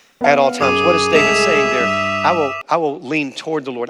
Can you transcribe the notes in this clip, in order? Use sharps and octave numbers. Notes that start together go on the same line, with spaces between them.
B3 F5
F#2 G#4 D6 D#6 D#7
C2 G#3 A3 E5 B6 E7 F7
G2